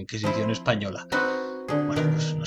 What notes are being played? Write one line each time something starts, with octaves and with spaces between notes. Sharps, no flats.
F3 C4 E4
C4 D#4 F#4 B4
D3 G#4
B2 D#3 A#4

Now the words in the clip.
Inquisición española. Bueno, pues no